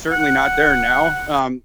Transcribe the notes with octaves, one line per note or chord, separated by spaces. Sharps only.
F#5